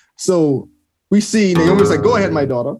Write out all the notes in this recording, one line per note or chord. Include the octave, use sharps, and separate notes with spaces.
F2
E2
G#2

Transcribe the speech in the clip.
So we see Naomi was like, Go ahead, my daughter.